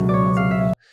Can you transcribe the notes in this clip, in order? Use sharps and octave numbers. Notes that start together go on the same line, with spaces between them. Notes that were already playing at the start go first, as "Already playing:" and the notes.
Already playing: C#2 B2 F#3 A3
C#5 D5
F5
E5